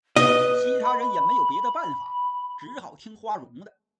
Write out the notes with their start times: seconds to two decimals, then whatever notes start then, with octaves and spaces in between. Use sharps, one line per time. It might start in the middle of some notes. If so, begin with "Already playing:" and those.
0.16 B4 D#5
0.83 B5